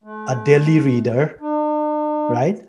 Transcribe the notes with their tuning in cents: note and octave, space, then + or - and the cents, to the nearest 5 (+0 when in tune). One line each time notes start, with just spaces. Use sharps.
A3 -40
D4 +45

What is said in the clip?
a daily reader right?